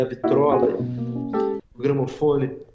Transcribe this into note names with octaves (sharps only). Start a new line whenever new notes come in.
A#3 E4 F#4
C#4
F#4 G#4
F#3
B2
A#3
C#4
G#3 G4 A4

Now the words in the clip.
a vitrola, o gramofone,